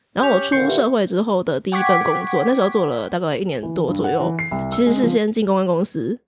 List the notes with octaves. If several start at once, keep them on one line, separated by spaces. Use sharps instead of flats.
C#4 G4 C#5 G6 F7
A#2 D3 D#3 G6 C7 C#7
G4 B4 E5
F#5 G5 C#6 D6 G#6 B6
E3
G2
F#5
E3
C7
C2
E6
G#3
F3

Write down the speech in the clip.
然后我出社会之后的第一份工作，那时候做了大概一年多左右，其实是先进公关公司。